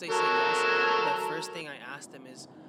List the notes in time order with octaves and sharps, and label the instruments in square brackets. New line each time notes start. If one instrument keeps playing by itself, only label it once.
[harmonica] F#3 A4 A#4